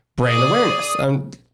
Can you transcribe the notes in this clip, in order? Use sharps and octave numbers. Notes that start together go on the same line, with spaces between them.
G#4 D5 D#6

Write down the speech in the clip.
brand awareness. Um,